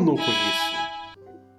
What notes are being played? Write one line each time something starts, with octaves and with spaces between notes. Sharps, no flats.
E4 G#5